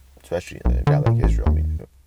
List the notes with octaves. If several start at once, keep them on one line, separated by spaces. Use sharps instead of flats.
B1
D3
A#2
A1
D#2